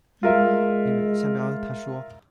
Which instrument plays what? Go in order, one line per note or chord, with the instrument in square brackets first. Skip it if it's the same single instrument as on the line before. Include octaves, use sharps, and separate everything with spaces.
[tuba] G#3 [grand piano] F4 A#4 E5